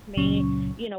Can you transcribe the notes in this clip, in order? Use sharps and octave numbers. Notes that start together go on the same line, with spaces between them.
C#2 A#2 C#3 F#3 C#4 C#6